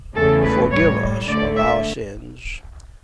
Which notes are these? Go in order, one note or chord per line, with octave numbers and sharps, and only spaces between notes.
E2 C#3 E3 A3 A4
B4
A2 G3 C#5
D2 D3 A3 D5
E5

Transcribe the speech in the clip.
forgive us of our sins,